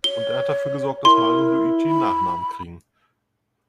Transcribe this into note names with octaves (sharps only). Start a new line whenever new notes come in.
C#5 G7
E4 A#4 C6
B5